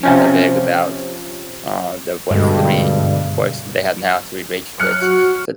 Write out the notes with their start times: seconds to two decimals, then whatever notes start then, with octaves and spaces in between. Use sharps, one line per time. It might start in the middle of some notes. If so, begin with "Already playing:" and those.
0.03 C3 F3 C#4
2.31 G2 B2 D3 G#3
4.80 F#3 F6 F#6 C#7
5.02 F#4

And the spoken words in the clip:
not that big, about uh, the what three forks that they had now, three rage quits that